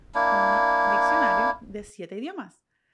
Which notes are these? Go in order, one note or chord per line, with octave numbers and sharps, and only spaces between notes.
A#3 D4 E4